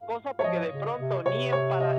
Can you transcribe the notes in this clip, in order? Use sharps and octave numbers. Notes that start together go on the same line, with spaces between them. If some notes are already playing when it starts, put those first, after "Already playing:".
Already playing: F5
C#5
F3 D#5
C#3
C3
C3 C#5
C#5
D#5